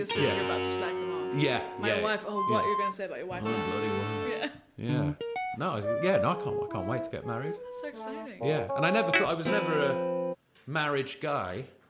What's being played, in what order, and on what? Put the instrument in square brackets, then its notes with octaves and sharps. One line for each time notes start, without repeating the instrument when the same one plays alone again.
[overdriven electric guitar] F#4 A#4
[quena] C6
[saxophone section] D3 A3 A4
[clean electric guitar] D3
A#4
F#5
[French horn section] D5
G#4
E4
G#4
B4
A3
[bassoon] A#2
C#4
[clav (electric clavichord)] E4 F#4
[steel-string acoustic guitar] F3 C4 B4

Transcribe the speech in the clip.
assume Yeah. you're about to slack them off. Yeah, My yeah, wife, oh, what yeah. you're going to say about your wife My now? bloody wife. Yeah. Yeah. No, I- yeah, no, I can't. I can't wait to get married. That's so exciting. Yeah, and I never thought I was never a marriage guy.